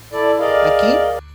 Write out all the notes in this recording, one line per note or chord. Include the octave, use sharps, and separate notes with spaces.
E4 A4 D5
G#4 A#4 D5 D#5 F5